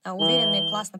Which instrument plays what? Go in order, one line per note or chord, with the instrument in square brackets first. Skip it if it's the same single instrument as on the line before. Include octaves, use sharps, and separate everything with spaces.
[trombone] E3 [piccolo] G7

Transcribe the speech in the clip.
а, уверенно и классно